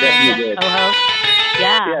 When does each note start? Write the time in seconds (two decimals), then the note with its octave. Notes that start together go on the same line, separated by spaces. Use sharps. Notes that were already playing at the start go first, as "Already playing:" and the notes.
Already playing: B3
0.62 A4
0.78 B4
0.93 B4
1.09 A4
1.25 G#4
1.40 A4
1.55 B4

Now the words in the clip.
Yes, a guest co-host. Yeah,